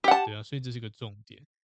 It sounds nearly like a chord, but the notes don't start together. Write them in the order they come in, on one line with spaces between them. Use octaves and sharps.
G4 F#5 A5